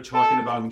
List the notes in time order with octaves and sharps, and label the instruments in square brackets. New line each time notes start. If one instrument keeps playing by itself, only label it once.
[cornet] A4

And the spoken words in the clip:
talking about in